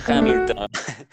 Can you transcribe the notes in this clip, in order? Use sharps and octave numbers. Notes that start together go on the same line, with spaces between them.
A#3
D4
A3
F#4